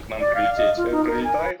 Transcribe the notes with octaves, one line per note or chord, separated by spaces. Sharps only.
D5
F5
D#5
F4
D#4
A#4
G#5
B4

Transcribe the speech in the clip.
к нам прилететь, э, прилетает